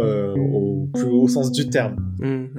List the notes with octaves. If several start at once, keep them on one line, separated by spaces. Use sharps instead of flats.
C#3
C#3
B3
B2
F#2